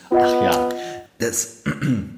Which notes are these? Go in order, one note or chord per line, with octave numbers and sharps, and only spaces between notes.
B3 F4 D#5 F#5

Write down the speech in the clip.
Ach ja. Das,